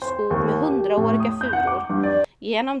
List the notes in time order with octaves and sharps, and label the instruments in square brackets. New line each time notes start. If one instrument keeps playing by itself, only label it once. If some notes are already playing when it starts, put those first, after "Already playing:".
[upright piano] C5
D#2
G4
A2
D#6
G6
F#5
D6
G2
D5